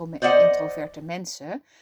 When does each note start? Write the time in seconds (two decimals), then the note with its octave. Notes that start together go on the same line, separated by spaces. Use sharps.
0.22 C5 D5 D#5 F5 F#5